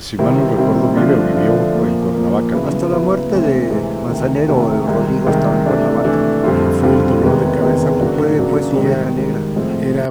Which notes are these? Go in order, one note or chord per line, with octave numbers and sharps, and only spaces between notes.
C3 D#3 G3 C4 E4
C3 D#3 G3 C4 E4
D3 F3 A3 D4 F4
D3 F3 A3 D4 F4
A#2 F3 A#3
A#2 F3 A#3
C#3 F#3 B3 E4
C#3 F#3 B3 E4
D2 C3 E3 G#3 C4
D2 C3 E3 G#3 C4
D2 C3 D#3
D2 C3 D#3
C2 C3 D#3 G#3
C2 C3 D#3 G#3
C3 E3 A3 D4
C3 E3 A3 D4
F2 D3 G3 C4 F4
F2 D3 G3 C4 F4
E2 C3 D#3 G#3 B3
E2 C3 D#3 G#3 B3
C#3 F#3 A#3 D4 F#4
C#3 F#3 A#3 D4 F#4
G#2 D#3 G3
G#2 D#3 G3
A2 F3 G#3 C4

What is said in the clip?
si mal no recuerdo, vive o vivió en Cuernavaca, ¿no? Hasta la muerte de Manzanero, eh, Rodrigo estaba en Cuernavaca. Pero fue el dolor de cabeza porque fue- le fue su metía- oveja negra. Era